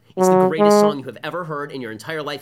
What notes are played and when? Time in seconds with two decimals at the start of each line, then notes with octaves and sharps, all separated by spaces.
0.18 F#3
0.59 G#3